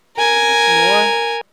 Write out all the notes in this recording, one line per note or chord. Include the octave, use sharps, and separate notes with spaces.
A#4 G#5